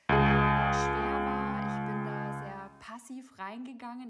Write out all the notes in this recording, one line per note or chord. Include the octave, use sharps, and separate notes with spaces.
C#2 G#4